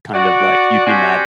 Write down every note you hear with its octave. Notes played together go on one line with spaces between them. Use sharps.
F#4 D5 F#5
C4 D4 F#4 G4 F#5 G#5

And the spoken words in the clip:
kind of like you'd be mad